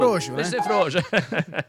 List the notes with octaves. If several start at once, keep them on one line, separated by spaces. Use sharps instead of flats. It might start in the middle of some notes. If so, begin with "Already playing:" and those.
Already playing: C#4 E4 G#4 G#5
G#5
F#5